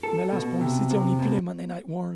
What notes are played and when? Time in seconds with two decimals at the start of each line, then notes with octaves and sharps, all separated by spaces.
0.03 A4
0.32 B2
0.61 C3
0.90 C3
1.19 B2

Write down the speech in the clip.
mais là, à ce point-ci, on n'est plus dans les Monday Night Wars.